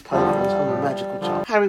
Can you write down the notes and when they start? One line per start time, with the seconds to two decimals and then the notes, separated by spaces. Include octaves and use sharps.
0.12 E2 D3 F3 G3
0.66 A2 F3
1.21 D3 F3 G3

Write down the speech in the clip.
programs. I'm a magical child. Harry